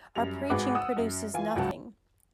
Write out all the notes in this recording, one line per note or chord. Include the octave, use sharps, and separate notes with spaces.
F#2 G3 F7
G#1 G#3 F#4 B4 F#5 D6
F#5 D#6 E6
F#2
E3 F4 G#5
G#1 C#2 F#3 F#5 A5